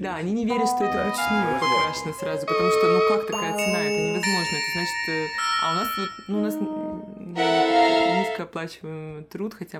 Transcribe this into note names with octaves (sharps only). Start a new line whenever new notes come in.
B3
D#5
F5 G#5
C6
C#5
A4 D#5 C#6
G#3 F7
C#7 E7 F7
A#5 A6 A#6 D7
E6 F6 A#6
D#4
C4 E4 A4 A#4 E5 F#5
F5 A#5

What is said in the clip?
Да, они не верят, что это Да, вручную невозможно. покрашено сразу, потому что, ну как такая цена, это невозможно. Это значит, э, а у нас вот, ну у нас, наверное, как-то низкооплачиваемый труд, хотя